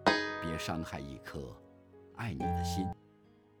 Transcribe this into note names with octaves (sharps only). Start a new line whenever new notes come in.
D#4 G#4 B4
F2 G5